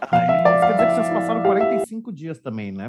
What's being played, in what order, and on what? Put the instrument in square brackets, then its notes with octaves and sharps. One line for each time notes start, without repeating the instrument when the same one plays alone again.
[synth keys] F3 [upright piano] F5
[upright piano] E5
[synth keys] F3 [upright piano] D5
[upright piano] F5
[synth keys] E4 [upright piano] E5
[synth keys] E4
[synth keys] G4 [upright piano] F5
[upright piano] E5